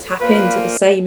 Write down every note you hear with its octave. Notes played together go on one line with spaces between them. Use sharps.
A#2 F3 A#3 B4